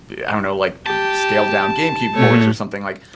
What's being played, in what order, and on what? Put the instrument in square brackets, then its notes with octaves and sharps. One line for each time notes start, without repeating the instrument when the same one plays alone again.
[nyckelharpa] G4 [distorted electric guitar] A5
[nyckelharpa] A3 C#5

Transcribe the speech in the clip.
I don't know, like scaled down GameCube ports Mm-hmm. or something like,